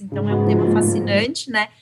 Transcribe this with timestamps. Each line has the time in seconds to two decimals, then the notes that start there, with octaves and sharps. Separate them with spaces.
0.11 G#2 C#3
0.29 G#3 B3 F#4
0.47 F3
0.64 A#3 F4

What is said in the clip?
Então, é um tema fascinante, né?